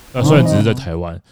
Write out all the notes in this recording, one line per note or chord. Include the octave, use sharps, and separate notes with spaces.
B2 F#3 C4 D#4 C5
D#5